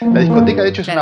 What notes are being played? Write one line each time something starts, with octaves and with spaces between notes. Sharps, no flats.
A#3
F3
E3
A#3
G2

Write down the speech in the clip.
La discoteca, de hecho, es Claro.